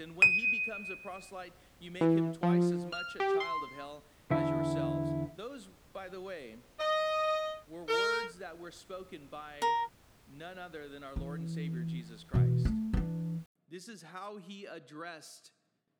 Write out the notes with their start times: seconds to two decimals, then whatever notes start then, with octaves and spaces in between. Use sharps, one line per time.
0.22 D#7
2.01 E3
2.43 F3
2.92 F6
3.20 G4
3.40 C6
4.31 E2 D3 E4
6.79 D#5
7.88 A#4
9.62 A#4
11.16 E3
12.34 B2 E3
12.65 A3
12.93 E3 D4